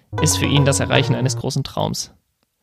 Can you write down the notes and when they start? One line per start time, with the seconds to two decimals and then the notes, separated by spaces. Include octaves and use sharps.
0.12 G#2
0.18 F#2 B4
0.31 B4
0.44 C#5
0.56 B4
0.88 B2
0.95 A#2 A#4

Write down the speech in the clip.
ist für ihn das Erreichen eines großen Traums.